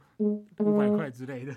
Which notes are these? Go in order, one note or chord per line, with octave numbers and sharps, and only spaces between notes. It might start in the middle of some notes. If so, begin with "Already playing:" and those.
G#3
G#3